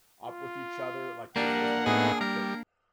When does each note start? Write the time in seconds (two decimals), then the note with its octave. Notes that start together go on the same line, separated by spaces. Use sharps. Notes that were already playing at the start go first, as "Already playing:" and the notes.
0.25 F4
1.36 G3 A#3 D4 A#4 F#5
1.86 A2 B3 D#4 G#4
2.21 G3 A#4